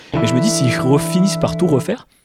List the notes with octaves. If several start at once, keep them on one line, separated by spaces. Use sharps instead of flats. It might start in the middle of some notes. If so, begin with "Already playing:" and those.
D3 E3 E4